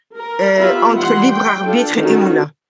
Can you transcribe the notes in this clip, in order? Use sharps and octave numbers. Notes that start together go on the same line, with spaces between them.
A#4
B3 F4 G4 E5 B5
E3 G3 F#5 C6
G5
D4 F4 A4
D#3 A3 C#4 F#4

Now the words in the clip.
euh, entre libre arbitre et Emouna.